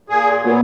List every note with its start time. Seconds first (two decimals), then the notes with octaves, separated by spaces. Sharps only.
0.09 A#2 G#4
0.42 F#3 B3